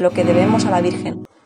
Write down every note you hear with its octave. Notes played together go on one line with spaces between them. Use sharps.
G#2 B2 F#3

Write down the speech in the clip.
lo que debemos a la Virgen,